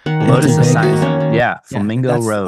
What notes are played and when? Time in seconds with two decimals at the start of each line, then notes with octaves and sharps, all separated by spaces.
0.06 D#3 F#5
0.20 A#3
0.35 A#3
0.48 D#3
0.63 D#3 D#5
0.77 A#3
0.82 F#4
0.93 A#3
1.02 D#3 C#4
1.20 D#3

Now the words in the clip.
Lotus of Vegas. Siam. Yeah, Yeah, Flamingo that's- Road.